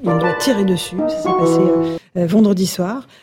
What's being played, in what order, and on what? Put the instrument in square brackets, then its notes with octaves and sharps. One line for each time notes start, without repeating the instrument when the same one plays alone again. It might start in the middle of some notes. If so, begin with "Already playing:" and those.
[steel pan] F4 A#4 D5
B4 A5
D#4
F4 F#4 C#6
[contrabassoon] E3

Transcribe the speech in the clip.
Il lui a tiré dessus. Ça s'est passé euh, vendredi soir.